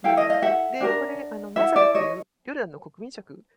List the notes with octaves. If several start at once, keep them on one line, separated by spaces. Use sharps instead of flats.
E4 A4 F5 G5
D#5 F5
D#5 F5
E5 F#5
D4 F#4 A#4
E4 A4 E5 F#5
D5 E5
C#5 D#5